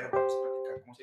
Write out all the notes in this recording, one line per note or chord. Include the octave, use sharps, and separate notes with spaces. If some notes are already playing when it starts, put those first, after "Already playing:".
G4 C5